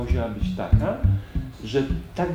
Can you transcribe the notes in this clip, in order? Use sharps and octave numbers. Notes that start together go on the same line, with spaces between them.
E2
F#2
A2
G2
C3
E3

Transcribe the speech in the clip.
musiała być taka, że tak